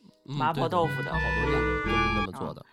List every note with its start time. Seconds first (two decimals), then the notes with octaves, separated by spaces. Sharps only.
0.83 C#3 B4
1.13 B1 D#3 A#4 B4 A5
1.45 D4 D#4 A4
1.84 E1 G#3 E4 F4 A4 G#5 D6 F7